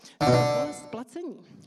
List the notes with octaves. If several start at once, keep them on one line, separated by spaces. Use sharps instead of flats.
D3
B2
D3